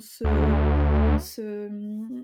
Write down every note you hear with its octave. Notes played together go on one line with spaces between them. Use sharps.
D2